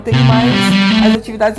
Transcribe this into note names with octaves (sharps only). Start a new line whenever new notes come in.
C3
B2
G3
G3
A3